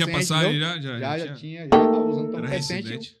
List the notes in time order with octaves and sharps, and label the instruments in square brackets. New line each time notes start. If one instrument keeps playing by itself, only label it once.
[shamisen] A3 D#4 G4 [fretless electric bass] A#3 [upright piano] A4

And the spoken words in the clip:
tinha passado, entendeu? já, já, Já, já, tinha. já tava usando Era entorpecente.